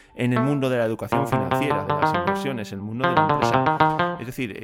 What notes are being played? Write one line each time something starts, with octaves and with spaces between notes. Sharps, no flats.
A3
A#2
C3
C3
D3
D3
D#3
F3
G3
F3
D#3
D3
A#2
C3
D#3
D#3
F3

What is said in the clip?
en el mundo de la educación financiera, de las inversiones, el mundo de la empresa. Es decir,